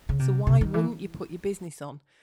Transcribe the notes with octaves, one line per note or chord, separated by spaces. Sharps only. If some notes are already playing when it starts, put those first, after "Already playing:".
C#3
C3
C3
D#3
E3